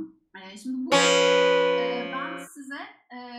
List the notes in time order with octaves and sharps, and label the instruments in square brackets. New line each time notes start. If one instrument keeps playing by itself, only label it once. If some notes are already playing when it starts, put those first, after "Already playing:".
[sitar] F3 C#4 [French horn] B4